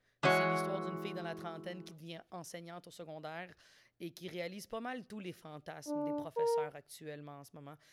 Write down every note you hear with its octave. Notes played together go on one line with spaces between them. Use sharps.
E3 G#3 F#4 C#5
D4
A#4